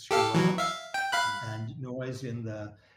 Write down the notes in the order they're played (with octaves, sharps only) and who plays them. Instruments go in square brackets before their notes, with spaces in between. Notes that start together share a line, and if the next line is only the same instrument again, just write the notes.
[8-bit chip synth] G4 A4 F5
E3 F#3
E5 F5
G5
F5 B5 F#6